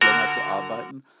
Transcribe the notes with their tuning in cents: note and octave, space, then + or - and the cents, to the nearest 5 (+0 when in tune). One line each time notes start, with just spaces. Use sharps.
D3 +0 F#4 +0 A#4 -15